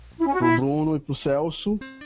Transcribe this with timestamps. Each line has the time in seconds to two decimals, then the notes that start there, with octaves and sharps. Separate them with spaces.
0.19 E4
0.26 C#4
0.33 F#4
0.40 E4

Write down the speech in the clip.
pro Bruno e pro Celso